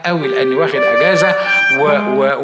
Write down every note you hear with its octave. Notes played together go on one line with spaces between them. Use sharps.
G4
D5
G5
G#3